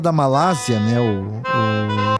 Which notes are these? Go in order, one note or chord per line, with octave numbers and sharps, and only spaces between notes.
C5
B3 B4
C4 C5
B4
C4 C5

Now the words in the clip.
da Malásia, né, o, o